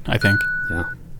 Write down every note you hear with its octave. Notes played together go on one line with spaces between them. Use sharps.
F#6